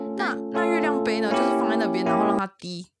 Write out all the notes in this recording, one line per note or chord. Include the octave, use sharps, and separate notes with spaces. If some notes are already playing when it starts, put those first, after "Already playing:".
Already playing: A3 C#4 F4 A4
A3 C#4 F4 A4
A#3 C#4 E4 G4
A#3 C#4 E4 G4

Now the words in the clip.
那那月亮杯呢？就是放在那边，然后让它滴，